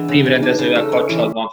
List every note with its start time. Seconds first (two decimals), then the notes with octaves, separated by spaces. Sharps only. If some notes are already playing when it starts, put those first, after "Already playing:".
Already playing: E3 G#3 B3 D4
0.08 C#3
0.26 C#3
0.42 D4 D#4
0.59 C#3
0.75 A3
0.92 C#4
1.09 E3 E4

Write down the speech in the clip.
filmrendezővel kapcsolatban